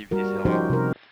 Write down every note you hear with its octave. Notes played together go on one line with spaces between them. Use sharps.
G3 F#4 A#4
F3 C#4 D#4 F#4 G4 C5
C3 A#4